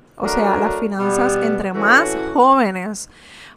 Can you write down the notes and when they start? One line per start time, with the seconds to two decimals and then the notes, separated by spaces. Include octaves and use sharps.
0.21 F#3 A3 D4 F#4 A#4
0.98 B2 G3 B3
1.73 A2 E3 A3 C#4 F#4